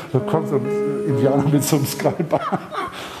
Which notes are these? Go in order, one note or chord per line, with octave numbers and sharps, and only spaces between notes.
G#3
G#4
C#3
D#4
G3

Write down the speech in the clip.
Da kommt so ein Indianer mit so einem Skybar